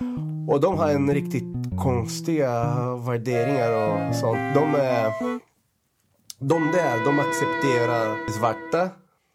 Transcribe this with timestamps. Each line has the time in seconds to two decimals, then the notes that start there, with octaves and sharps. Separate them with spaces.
0.01 B3
0.17 D#3
0.73 G2
1.12 F3
1.54 B2
1.72 F#2
2.03 E3
2.63 D3
3.31 D3 C#5 D#5 F5
3.87 E3 C#4 C5
4.09 A#2 D5
4.32 C4 G4 F5
4.88 E5 C6
5.21 B3 A4 B4 C#6
6.52 E4 B4